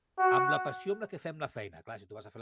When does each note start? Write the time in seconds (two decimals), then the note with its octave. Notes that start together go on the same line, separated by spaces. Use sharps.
0.18 F#4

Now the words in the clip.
amb la passió amb la que fem la feina, clar, si tu vas a fer